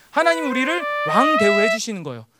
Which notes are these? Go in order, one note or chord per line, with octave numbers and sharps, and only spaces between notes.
B4
C5
D5
D#5
E5